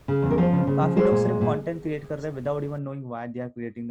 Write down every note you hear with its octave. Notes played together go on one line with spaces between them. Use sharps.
C#3
E2
A#4
F3 C5
C#3
C#3
F3
G#3 C5
A#2
G#3
A#2